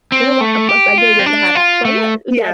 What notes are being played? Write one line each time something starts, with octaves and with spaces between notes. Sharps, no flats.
C4
A3
G4
F4
C4
D4
F4
A3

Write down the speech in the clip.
Kayak waketos aja udah berharap. Soalnya udah Iya.